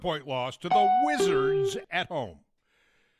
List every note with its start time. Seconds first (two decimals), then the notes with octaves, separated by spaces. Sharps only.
0.71 F#5
1.20 G4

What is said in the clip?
point loss to the Wizards at home.